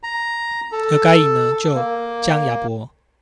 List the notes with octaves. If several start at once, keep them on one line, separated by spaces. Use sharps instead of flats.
A#5
A4
A#3